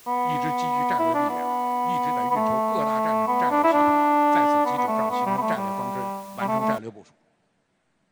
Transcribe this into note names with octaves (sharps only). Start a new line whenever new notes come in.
B3
E4
D4
B3
B3
A3
B3
D4
E4
D4
B3
B3
A3
B3
G3
B3
A3
G3
G3
A3
A3